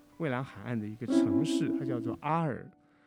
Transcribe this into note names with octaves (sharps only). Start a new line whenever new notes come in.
C4 C#4 E4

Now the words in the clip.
蔚蓝海岸的一个城市，它叫做阿尔。